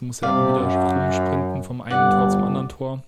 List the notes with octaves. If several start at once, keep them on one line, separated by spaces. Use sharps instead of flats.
G2 C3 D5 F5
F#2
G1 G2 D5 F#5